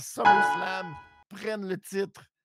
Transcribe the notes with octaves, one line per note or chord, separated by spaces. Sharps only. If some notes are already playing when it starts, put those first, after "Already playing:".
G#5 B5 F#6